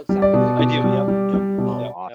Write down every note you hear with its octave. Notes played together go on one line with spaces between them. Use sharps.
G3
D5
B2
B2
G3
G3
G3
B2